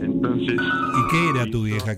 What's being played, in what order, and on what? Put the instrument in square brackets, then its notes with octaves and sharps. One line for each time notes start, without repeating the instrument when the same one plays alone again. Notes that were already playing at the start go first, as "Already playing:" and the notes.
Already playing: [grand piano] F2 C3 E3 G#3 C#4
[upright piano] F#6
E6
D#6
D6
C#6
C#6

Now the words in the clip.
Entonces, ¿Y qué era tu vieja?